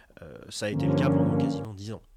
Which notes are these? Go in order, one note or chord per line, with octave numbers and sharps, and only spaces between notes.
G2 D3 F3 A#3 C#4